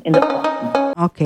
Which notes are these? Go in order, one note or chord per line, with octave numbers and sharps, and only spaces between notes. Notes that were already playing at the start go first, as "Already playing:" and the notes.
C#4
D#4
C#4
D#4
C#4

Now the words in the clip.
in de ochtend. Oké,